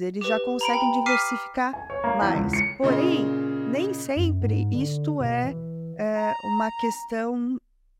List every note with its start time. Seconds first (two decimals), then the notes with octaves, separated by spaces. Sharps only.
0.21 G4 B4
0.61 A#5 B5 D7
0.73 G5
1.06 D6 F6 B6 C7 D#7
1.73 G#5
1.90 C#5
2.04 A#3
2.21 E2
2.34 C#2
2.53 C#7
2.82 A#2 C#3 D#5 C6
4.16 F#2
4.41 G#2
4.74 D3
5.20 B2
5.44 E3
6.16 A#5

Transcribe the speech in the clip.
eles já conseguem diversificar mais. Porém, nem sempre isto é é, uma questão